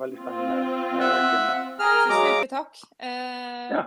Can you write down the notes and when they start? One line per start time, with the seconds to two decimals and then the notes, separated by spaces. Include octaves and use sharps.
0.15 C4 F4
1.00 E5 F#5
1.79 G#4 A#4 G5 A#5 F6
2.09 F#3 G#3 F5 A#5 D6